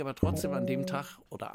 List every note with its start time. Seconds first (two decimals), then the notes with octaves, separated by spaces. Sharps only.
0.22 F#2
0.33 D#3
0.44 F#3